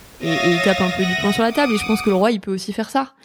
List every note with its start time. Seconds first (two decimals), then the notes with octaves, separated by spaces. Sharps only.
0.23 C#5 E5 F5 D#6 A6 A#6
0.99 E5 F#5 D#6 A#6
1.49 F#5 D6 D#6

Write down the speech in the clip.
et, et il tape un peu du poing sur la table. Et je pense que le roi, il peut aussi faire ça.